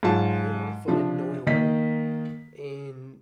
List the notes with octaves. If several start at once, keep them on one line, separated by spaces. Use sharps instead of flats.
G#2 F#3 F4 A5
C3 F3 D4
D#3 A#3 D#5 B6